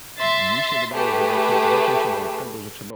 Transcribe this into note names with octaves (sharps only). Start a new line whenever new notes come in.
E5 C6 A6
A3 G4 G#4 B4